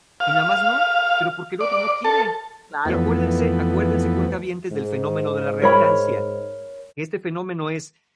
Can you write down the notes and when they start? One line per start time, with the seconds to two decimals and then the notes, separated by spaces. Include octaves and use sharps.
0.20 F5
1.61 D5
2.05 A4
2.85 F2 E3 A3 B3
4.71 G#2
5.62 A#4 C#5 B5